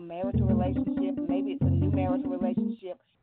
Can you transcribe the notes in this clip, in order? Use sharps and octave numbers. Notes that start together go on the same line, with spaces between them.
B3
E2 B2 G#3 A#3
G#3 A#3
B3 C#4
C4 D4
C4 D4
B3 C#4
D4
B3 C#4
F#2 C#3 A#3 C4
D4
B3 C#4
C4 D4
B3 C#4
A3 B3
G#3 A#3